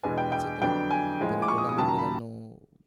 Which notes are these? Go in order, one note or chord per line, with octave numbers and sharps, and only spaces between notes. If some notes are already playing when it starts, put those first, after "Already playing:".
E2 B2 G#3 B3 D4 G#5
G5
G5
F2 D3 F#3 B3 D4 G5
G#5
A2 F3 G#3
D6
C#6
D#6
D#6
D#2 C#3 F#3 A5
A#5
B5